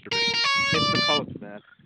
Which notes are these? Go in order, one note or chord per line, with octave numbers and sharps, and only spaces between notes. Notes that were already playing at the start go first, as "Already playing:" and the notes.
A#4
A#4
C#5
D5
D5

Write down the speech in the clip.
Trubisky. It's the coach, man.